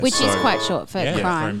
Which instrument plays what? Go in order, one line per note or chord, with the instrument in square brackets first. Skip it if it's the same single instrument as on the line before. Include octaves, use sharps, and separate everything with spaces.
[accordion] A2 G#3 [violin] C#6 A6